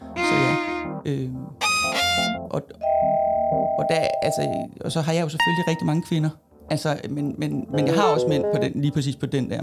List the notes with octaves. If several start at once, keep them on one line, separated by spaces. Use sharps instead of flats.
D#4 F4
D#6
F5
D#5 E5 G5
A#5
G#2
E3
A4
B2
F2
G#3